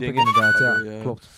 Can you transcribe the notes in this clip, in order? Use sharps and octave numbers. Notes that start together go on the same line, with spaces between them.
A#5
C#6
D6
F#6